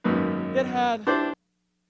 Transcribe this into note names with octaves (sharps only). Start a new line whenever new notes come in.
G#1 F#2 A#3 D#4 B4
D4 E4 G4 C5 D5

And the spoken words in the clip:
that had